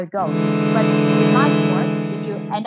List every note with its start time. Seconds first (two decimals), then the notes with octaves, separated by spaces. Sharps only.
0.21 D3 E3 G#3